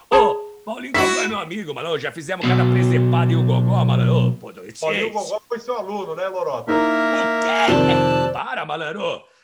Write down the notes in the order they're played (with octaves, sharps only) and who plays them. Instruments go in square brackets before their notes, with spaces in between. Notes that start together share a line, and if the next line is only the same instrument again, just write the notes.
[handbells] G#4 A5 G#6
[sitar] E4 F#4 [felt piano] B6
[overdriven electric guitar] B1 B2
[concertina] A#3 A#4 E5 [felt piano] D#4 E4
[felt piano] F2 C3 D#3 [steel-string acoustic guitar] C5 D5 [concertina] A5 E6 F#6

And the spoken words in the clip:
Ô, Paulinho Gogó é meu amigo, mano. Já fizemos cada presepada e o Gogó, mano. Ô, pô, Paulinho Gogó foi seu aluno, né, Lorota? O quê? Para, malandro.